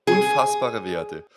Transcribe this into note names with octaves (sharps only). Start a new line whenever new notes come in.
G#4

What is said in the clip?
Unfassbare Werte.